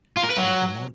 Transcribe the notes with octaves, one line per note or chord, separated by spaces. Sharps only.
F4
A#4
B4
F#3